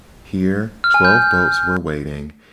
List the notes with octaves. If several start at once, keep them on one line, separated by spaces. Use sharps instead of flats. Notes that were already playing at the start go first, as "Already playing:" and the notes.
F6
G#5
G6